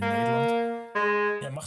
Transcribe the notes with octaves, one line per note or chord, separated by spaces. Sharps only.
A#3
G#3